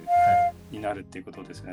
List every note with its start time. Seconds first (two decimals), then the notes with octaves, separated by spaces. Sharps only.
0.08 F5